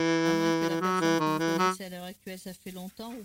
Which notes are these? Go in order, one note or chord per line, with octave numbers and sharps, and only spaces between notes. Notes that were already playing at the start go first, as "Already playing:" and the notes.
Already playing: E3
E3
F#3
E3
D#3
E3
F#3